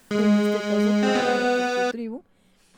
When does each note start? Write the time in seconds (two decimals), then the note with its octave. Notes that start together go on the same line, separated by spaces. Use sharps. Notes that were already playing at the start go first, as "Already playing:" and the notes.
0.11 G#3
1.03 C4
1.15 B3